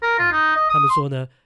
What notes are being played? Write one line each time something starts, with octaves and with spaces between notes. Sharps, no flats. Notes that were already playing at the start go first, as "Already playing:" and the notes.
A#4
F4
D#4
D#5
D#6
C6